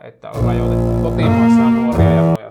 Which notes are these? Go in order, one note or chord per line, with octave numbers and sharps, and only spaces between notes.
A#1
A#3
E2